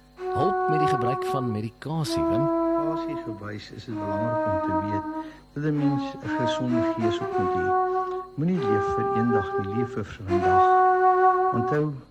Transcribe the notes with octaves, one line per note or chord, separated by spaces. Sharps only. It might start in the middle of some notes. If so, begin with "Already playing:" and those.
F#4
E4
D#4
C#4
D#4
E4
F4
G4
F#4
G4
F4
F#4